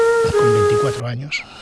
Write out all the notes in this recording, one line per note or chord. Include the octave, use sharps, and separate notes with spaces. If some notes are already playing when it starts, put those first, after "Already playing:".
Already playing: A#4
G#4